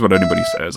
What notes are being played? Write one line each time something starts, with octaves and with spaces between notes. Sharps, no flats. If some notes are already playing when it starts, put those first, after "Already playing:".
E5